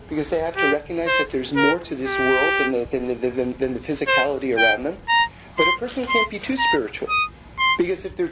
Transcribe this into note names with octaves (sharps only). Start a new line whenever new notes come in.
G4
C5
A#4
G4
C5
G5
A#5
C6
C6
A#5
D#6
C6